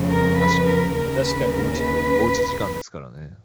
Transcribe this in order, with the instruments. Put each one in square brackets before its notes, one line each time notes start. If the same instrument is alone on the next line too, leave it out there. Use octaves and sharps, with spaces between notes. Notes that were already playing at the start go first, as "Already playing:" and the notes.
Already playing: [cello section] F2 C#3
A#4
B4
A#4
D#2 C#3 A#4
B4
A#4
B4